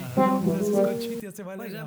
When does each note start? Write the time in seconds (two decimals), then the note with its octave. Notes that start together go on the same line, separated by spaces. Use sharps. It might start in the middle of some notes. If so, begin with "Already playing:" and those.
0.17 G3 C4
0.41 F3
0.46 E3 G3
0.60 G#3
0.73 G3 A#3